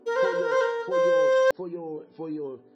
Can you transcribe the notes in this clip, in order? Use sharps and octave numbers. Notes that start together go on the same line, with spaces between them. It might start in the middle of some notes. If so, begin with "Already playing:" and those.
A#4
C5
A#4
C5
A#4
C5
A#4
C5